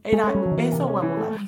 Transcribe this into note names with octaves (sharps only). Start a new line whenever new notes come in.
G#3 A3
G#3
C#4
G3
F3 F#3
D#3
E3 A#3
C3
C#4
E3
A3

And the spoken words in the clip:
¿era eso o abogada? Ay,